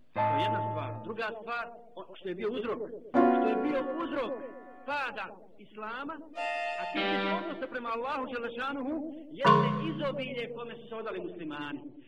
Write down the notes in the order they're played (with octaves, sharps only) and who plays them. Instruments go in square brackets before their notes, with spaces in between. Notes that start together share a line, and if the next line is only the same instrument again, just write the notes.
[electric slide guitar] A2 C5 D#5 A5
[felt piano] B3 C#4 F4 F#4
[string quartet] D#5 F5 A5
[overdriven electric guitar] G3 [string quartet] B4
[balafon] D3 F3 G#3 G#4 C6 C#6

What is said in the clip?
To je jedna stvar. Druga stvar što je bio uzrok što je bio uzrok pada islama a tiče se odnosa prema Allahu Đelešanuhu jeste izobilje kome su se odali muslimani.